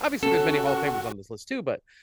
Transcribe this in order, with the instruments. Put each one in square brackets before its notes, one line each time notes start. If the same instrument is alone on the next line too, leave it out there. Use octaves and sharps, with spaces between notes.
[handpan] C#4 [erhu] F#4 [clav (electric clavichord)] A4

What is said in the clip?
Obviously, there's many Hall of Famers on this list too, but